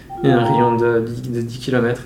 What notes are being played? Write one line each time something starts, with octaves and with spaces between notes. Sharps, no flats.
G5
F4
F5
A#3 A#5
F4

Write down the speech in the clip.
a un rayon de, de 10 km.